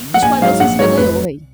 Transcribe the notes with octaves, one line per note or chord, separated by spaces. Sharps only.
F#5
A#1 G#5
G#2 F#3 F5
A#1 F#5
G#2 F#3 C#5
F1 B4